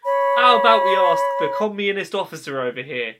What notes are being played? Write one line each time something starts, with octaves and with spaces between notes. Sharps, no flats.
C#5 B5